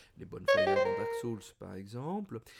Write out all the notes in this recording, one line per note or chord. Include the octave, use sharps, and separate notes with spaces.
C#5
D#5
G4
C5
A#4